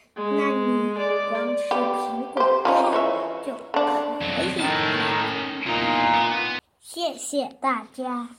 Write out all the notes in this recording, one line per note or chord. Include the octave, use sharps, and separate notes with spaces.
G#3
D5
B3 G4
G4 C5
F3 C#4 D#4
E3 C#5 E5
D3 D4
F2 F#3
A2 D#3 C#4 A5
E2 A#2 D#4
B3